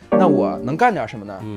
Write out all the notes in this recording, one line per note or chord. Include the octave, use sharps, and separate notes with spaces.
G3 A#3 D4 G4 C#5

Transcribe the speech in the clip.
那我能干点什么呢？